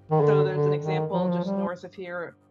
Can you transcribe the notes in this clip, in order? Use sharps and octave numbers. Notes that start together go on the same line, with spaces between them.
D#3
D3
D3
D#3
F3
F#3
F3
G3